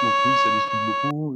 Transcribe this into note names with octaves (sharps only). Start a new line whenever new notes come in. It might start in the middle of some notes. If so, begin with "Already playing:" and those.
Already playing: C#5
C#5